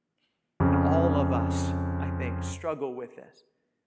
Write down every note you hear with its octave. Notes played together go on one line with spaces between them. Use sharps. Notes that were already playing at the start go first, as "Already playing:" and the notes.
F2 C#3